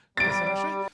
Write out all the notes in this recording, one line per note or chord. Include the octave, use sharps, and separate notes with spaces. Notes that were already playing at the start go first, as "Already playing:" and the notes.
G3 A6 D7